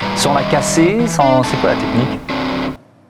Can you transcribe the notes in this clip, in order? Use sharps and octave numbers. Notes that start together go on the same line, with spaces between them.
A#2 E3 G3 B4 A#5
D#3 G3 D#5
E3
D4
G2 A3 C4 D#4 A5
D3 F#3 C4 D4